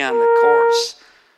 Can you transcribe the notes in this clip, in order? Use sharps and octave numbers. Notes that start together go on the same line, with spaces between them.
A#4